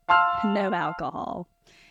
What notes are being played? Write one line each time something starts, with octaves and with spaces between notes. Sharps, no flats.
F5 A5 C6 E6 F6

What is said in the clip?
no alcohol.